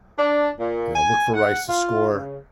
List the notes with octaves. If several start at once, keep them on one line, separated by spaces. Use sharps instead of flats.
D4
A#2
G#5
F#5
F4
C#3